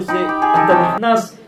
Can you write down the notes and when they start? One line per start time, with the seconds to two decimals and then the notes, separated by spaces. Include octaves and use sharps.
0.08 D#4 G5 B5
0.29 G4
0.42 G4 G#4
0.55 D#4 G4 A4
0.70 C3 F#3 G5 A5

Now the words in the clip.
זה, אתה נכנס